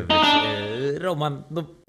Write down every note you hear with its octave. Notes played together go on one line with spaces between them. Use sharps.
D#4
D4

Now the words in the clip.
Być. E, Roman, no